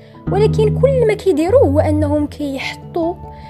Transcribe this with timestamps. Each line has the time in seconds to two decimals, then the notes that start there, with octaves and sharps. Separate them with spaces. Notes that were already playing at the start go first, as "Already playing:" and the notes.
0.27 E2 D#3 B3
1.49 F#2